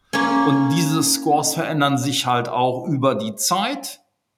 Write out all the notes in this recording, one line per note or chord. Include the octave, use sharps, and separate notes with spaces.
A#3 C#4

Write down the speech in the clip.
und diese Scores verändern sich halt auch über die Zeit.